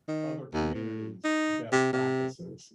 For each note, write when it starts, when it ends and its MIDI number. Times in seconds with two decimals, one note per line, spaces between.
0.08 0.37 51
0.54 0.70 39
0.74 1.10 45
1.24 1.59 63
1.72 1.92 48
1.93 2.27 48